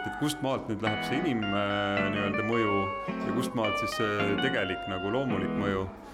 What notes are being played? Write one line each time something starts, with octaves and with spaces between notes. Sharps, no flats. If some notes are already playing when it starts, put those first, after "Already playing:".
Already playing: F#5
E3 G#3 B3 F#5
F5
F#5
D3 F#3 A3 E5
D#5
D5
C#5
F#3 A3 C4
D5
D#5
F3 A#3 C#4 F5
F#5
F5
E3 G#3 B3